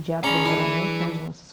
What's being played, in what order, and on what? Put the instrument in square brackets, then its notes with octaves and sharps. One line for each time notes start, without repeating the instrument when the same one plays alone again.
[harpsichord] C#4 D5 [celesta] G#4 C#7 F7 [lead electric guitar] A#5 B5
[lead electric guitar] E3 E4 [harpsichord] D4